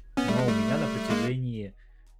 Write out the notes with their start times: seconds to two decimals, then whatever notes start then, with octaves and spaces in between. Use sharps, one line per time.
0.17 B3 C#4
0.28 G3 A3
0.38 G#3
0.48 G3 A3
1.10 G#3 A#3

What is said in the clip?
но у меня на протяжении